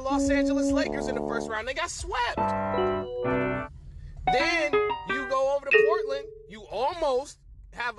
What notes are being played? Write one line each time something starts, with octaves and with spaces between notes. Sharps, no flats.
C#4
D2
G2 G3 C4 E5 A5
F#4 B4
G2 C3 A3 D4
F#5
E4
G#4
A#5
G4
G#4 A4 A#6 D#7 E7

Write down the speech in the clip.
Los Angeles Lakers in the first round. They got swept. Then you go over to Portland. You almost have